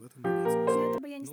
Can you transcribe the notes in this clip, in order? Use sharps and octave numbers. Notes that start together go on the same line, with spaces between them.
F3 G4
A#2 A#4
A#3 C5